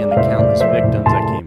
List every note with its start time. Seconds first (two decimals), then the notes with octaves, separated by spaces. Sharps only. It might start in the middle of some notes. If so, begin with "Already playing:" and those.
Already playing: G#3 D5
0.11 F5
0.16 A2 C5 E5
0.39 A2 D5
0.60 F3 C5 E5
0.84 A2
1.06 A2 A5 C6